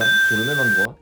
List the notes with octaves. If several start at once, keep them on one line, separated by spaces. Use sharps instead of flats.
G6